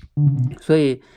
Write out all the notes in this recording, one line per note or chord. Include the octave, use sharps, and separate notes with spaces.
D3
C#3
B2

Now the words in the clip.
所以